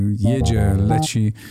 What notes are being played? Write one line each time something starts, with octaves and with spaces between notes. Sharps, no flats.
A#2
D#2
D#2
E2
D#3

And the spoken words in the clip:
jedzie, leci,